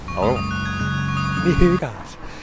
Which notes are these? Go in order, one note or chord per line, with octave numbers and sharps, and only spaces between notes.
C#6
F#1 F#2 C#3 G#3 D#6
D#6
F#6
G#6
F#1 F#2 C#3 G#3 F#6
C#6
D#6
C#6
C#2 C#3 F#3 C#4 D#6